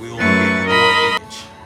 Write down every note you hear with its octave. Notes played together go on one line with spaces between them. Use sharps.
F#2 A3 B4 C#6 A6
A#4 D#5 B5 C6